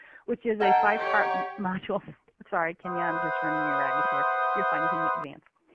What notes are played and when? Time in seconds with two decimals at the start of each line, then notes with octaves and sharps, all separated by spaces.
0.60 A4 D#5 F#5 G5 A#5
0.97 G4 C#5
2.85 B4 C5 E5 F#5 D#6